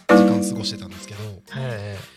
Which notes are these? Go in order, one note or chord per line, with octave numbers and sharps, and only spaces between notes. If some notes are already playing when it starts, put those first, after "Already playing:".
G3 A#3 D#4 E4 B4 D5